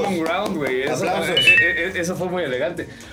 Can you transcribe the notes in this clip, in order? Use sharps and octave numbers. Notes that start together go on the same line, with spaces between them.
F#7
E7
A#6